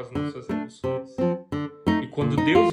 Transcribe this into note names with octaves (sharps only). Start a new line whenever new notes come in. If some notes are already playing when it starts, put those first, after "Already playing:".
D3
A3 D4
C3
F3 C4
D3
A3 D#4
A#2
D#4
F4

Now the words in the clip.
as nossas emoções. E quando Deus